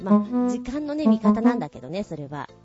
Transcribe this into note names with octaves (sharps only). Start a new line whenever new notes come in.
G#3
B3
A3
G#3
B3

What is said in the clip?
まあ、時間のね、味方なんだけどね、それは。